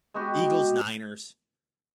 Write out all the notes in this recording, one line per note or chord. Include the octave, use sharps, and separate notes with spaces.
G#3 B3 F#4 G4